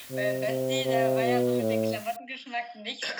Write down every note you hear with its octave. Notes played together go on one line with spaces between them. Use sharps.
C3
C3
C3
B2
A2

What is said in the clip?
Weil Basti, der war ja so mit dem Klamottengeschmack nicht